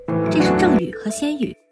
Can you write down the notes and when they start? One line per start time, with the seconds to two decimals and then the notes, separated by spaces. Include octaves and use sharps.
0.08 A2 E3
0.24 F#2
0.40 E2 A3 D4 F#4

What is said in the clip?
这是正羽和先羽，